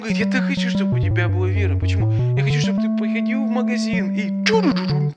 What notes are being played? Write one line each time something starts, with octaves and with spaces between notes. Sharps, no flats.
F#3
G3
F#3
F#3
G3
B2
G2
A2
G2
F#2
F#2
A2
B2
C#3
D3
G3
A3
F#3
G3
F#3
F#3
D3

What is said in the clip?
говорит, я так хочу, чтобы у тебя была вера. Почему? Я хочу, чтобы ты приходил в магазин и чурурун,